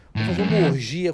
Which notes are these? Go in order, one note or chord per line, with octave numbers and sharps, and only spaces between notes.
A2
F2
F#2
E2